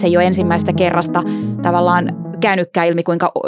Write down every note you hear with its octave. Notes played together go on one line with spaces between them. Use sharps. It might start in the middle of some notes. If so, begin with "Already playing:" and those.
Already playing: G#3
F#2
F#2
G#3
D#3
E3
D#4
B3
G#3
A#2
C#4
A3
F3
E3
E3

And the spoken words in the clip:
se ei ole ensimmäistä kerrasta tavallaan käynytkään ilmi, kuinka